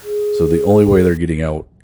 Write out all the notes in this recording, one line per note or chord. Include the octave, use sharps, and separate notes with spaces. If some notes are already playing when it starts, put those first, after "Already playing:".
G#4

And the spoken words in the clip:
So the only way they're getting out